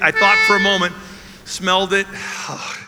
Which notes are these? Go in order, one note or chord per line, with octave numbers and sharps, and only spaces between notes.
A4